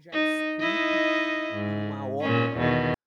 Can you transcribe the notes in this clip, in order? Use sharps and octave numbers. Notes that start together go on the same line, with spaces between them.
D#4
D#4 E4 D#5
G#2
A#2 C#4
E2 B2 D#3